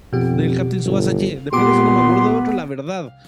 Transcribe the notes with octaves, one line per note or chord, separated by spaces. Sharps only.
F2 B2 G4
G1
A#2 B3 G4 C6 D6